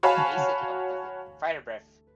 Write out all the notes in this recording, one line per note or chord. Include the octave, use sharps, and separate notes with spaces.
F#4 C#5 F5 G#5 A5 B5